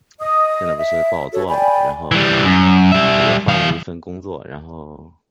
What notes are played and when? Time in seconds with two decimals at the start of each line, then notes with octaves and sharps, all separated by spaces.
0.19 D#5 D#6
0.77 E5
1.32 F#4 A4 C#5
1.49 D5 G5 G#5 B5
2.12 E3 G3
2.44 F#2
2.92 G3 E5
3.48 E3 F5